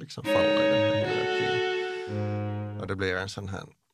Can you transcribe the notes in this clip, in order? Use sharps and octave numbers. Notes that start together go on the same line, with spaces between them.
G#3 D#4 C#5
F#4 A4
G#2